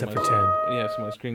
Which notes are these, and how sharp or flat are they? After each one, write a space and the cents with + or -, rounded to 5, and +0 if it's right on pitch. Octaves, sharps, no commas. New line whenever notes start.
D#5 +10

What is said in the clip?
set my- for ten. Yeah, so my screen